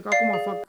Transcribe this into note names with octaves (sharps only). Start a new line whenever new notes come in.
D5 F5 C7
G#4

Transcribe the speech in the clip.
că acum fac,